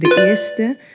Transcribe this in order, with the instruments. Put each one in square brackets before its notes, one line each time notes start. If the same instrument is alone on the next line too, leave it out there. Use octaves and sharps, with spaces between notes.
[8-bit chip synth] F4
B4
D5